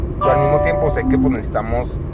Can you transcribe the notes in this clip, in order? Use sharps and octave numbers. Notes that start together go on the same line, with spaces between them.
D5 F#5 B5 D6
C4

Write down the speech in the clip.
Pero al mismo tiempo sé que pues necesitamos,